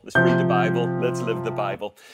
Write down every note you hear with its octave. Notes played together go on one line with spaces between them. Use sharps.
C3 F3 G6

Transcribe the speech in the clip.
Let's read the Bible. Let's live the Bible.